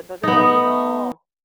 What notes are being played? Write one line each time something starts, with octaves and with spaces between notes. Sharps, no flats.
B3 D#4